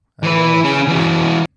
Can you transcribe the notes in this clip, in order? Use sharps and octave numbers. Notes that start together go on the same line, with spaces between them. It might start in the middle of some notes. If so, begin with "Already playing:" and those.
E3 B4
C#4 G#4
E3 F#4